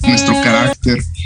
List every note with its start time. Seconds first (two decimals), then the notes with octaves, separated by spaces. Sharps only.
0.04 C#4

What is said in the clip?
nuestro carácter